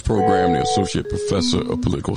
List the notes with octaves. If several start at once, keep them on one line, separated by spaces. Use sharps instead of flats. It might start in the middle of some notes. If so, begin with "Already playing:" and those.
A4 B4 F#5
G#4
B3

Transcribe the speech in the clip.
Program, the associate professor of political